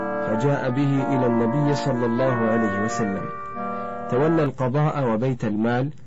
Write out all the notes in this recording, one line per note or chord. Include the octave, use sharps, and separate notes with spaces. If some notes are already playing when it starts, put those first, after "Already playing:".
Already playing: D3 G3 A#3 E4
D4
B3
A#2 F#3 A#3 C#4
D4
E4
E4
D4
E4
E4
A#2 G3 A#3 F#4
G4
A#4
G4
B2 G3 A#3
E4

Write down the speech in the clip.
فجاء به إلى النبي صلى الله عليه وسلم. تولى القضاء وبيت المال